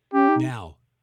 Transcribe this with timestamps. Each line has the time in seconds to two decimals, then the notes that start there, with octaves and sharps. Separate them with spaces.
0.13 C#4 G4
0.29 D#4